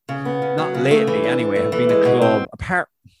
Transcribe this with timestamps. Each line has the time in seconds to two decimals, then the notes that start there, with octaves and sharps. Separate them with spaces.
0.09 C#3
0.25 B3
0.42 C#3
0.58 F#3
0.74 C#3
0.91 A3
1.07 E3
1.24 D4
1.39 E3
1.56 A3
1.72 E3
1.89 G#3
2.05 B2
2.22 C4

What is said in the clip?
not lately anyway have been a club apart